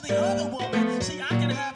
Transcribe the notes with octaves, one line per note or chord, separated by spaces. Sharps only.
G#2 G3 A#3
F#4 B4 C5
F3 A3 B3
F#3
A#2 D#3 F#3
C4